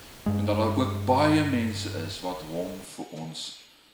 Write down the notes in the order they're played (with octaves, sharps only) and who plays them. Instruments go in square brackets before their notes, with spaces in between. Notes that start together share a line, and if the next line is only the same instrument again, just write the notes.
[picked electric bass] G2 G#3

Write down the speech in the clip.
en dat daar ook baie mense is wat hom vir ons